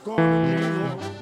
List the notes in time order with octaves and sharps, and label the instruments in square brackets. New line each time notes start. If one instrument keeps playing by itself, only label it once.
[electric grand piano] E3